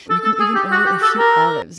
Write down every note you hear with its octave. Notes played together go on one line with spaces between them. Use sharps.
A4
A4
G#4
G4
F#4
G4
A4
A#4